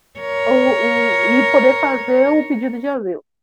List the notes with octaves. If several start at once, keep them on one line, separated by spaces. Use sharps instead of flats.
A#4 C#5